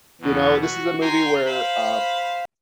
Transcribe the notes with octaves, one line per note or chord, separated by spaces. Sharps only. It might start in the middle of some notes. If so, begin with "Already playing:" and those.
E2 B2
F#4
G5 G#5 A#5 C6
C5 F5 B5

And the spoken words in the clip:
You know, this is a movie where um,